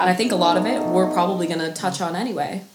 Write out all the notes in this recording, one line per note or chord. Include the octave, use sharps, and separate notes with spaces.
B2 A3 D#4 F#4